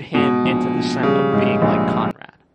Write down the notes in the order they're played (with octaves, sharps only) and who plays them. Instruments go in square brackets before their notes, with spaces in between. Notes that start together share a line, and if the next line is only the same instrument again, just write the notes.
[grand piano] G#2 [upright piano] B2
[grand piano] A#1
A#1
[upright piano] C#3 [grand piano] G3
[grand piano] G#2
A#1